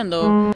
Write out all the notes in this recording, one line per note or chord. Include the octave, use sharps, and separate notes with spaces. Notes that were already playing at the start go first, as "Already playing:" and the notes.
G#3